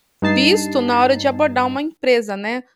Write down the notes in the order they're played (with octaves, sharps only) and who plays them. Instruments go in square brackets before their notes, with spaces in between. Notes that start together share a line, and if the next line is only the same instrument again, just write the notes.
[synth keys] G2 D#4 A5 C7